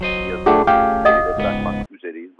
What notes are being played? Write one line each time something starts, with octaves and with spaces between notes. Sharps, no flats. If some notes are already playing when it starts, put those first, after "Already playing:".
F#3 C5 D#5
A3 D4 F4 G4 G#4 F#5
A3 C#4 G4 F5 G5
D#5 F#5 D#6
C#2 G#2 B3